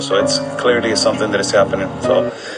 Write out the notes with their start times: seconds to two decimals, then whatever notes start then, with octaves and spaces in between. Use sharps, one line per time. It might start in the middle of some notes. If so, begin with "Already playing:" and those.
Already playing: C#3
0.12 C#5
0.19 G#1 D5
0.65 G2
1.12 E1
1.58 D#2
2.04 B2 D#5
2.12 D5